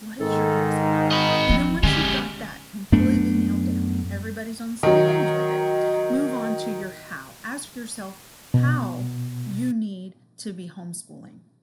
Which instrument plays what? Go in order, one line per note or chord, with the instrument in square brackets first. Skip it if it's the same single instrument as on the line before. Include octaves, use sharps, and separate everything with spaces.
[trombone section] G#2 D#3 [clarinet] A4
[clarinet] D#4
[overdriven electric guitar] D#5 B5
[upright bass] F3 [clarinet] C4
[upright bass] D3 [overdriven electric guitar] G#3 G4 [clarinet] C#4
[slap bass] F#2 A3 B3 D4
[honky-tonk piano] D#3 F#3
[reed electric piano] B2